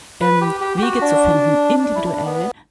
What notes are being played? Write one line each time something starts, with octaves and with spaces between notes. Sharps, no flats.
B4
G4
G4
G4
F#4
D4
D4
E4
D4
B3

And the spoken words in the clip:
ähm, Wege zu finden, individuell